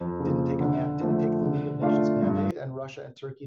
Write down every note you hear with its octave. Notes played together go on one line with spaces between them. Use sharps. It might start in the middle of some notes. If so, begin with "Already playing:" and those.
Already playing: F2
C#3 F3 A#3
D3
F3 A3
D3
A3 D4 F4
G2